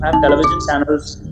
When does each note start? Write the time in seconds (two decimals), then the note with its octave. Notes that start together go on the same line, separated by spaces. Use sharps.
0.13 D#4
0.29 F#4
0.44 G#4